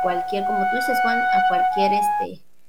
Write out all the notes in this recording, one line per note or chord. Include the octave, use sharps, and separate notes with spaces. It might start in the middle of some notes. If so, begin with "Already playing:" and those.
Already playing: F#5
F#5
G#5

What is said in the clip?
cualquier, como tú dices Juan, a cualquier este